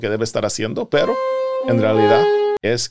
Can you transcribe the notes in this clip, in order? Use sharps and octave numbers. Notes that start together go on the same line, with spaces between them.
C5
C4
G#4